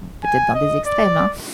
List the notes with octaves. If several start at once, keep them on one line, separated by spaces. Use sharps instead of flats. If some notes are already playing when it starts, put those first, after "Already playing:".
G#5
D#5
D5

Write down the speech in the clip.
peut-être dans des extrêmes. Hein.